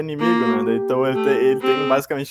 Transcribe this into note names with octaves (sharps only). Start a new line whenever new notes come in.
A#3 F4
F4
F#4
G4
A3
C4 G4
G#4